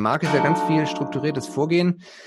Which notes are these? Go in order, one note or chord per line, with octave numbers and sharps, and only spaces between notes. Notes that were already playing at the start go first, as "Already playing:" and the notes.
F3 F#3 A3 D4 D#4 F#4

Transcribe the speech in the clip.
Marc ist ja ganz viel strukturiertes Vorgehen.